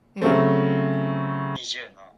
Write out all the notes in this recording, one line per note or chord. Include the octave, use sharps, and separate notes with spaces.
C#3 F#3 A3 C4